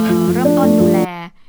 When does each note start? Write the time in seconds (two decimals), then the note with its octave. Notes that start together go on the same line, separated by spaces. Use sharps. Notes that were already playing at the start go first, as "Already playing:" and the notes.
Already playing: A3
0.09 F3
0.28 F3
0.45 D4
0.62 A3
0.80 F3